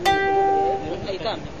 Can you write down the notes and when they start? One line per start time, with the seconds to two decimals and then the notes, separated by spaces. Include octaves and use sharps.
0.06 G4